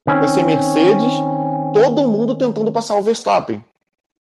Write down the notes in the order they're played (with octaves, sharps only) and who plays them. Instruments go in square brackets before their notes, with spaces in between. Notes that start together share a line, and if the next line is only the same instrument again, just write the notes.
[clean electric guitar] D#3 C4 C#4